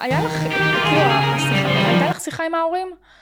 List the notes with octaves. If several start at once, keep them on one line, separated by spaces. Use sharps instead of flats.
D#3
G4
G4
F4
G#4
C#3 G4
G#4
A#4
D#4
G3
F3
D#3 G3
F3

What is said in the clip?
היה לך, כאילו, השיחה, הייתה לך שיחה עם ההורים?